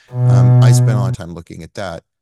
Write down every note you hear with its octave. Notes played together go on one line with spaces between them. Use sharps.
B2